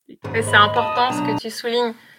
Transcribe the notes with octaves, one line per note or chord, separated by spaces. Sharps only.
D#2 G#2 C#3
D#5 B5
D#5 A5 D#6
B1 D4 A#5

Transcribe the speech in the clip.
C'est important ce que tu soulignes.